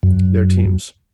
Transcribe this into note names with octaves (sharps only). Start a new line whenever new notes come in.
F#2